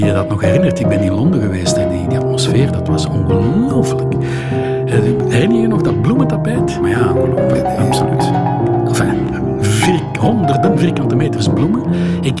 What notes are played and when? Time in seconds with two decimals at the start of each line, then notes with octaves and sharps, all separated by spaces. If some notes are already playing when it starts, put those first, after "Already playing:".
0.02 F#1 D#5
0.43 F2 C#5
0.84 F#1 D#5
1.25 F#2
1.66 C#2 D#5
2.07 C3
2.47 F1
2.88 D#2
3.29 C#2 A#4
3.70 C3
4.11 C#2
4.51 C3
4.92 C2 G#4
5.20 F#4
5.34 C3
5.47 F4
5.73 D#2 F4
6.15 D#3 D#4
6.56 C#2 F4
6.76 F4
6.96 C3 F#4
7.16 C5
7.37 C2 C#5
7.65 F#5
7.79 C3
7.91 G#5
8.19 A#1 G#5
8.34 F#5
8.46 G#5
8.60 A#2
8.73 F#5
9.00 C2
9.42 C3
9.82 G#1 G#5
10.23 G#2 F#5
10.43 F5
10.63 A#1 A#4
11.05 A#2
11.46 F#1
11.86 F2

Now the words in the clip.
je dat nog herinnert. Ik ben in Londen geweest. hè. Die, die atmosfeer, dat was ongelooflijk. Eh, Herinner je je nog dat bloementapijt? maar ja, ongelooflijk. Absoluut. Enfin, honderden vierkante meters bloemen. Ik,